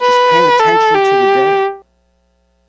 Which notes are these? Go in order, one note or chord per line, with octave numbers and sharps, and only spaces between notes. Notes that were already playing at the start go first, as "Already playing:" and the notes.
Already playing: B4
A4
G4